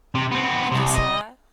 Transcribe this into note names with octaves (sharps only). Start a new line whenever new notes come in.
C3
B3 C4
C2 C3
D#5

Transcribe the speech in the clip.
E quiçá,